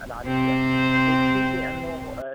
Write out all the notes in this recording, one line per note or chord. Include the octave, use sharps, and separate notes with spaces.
C3 C4 C5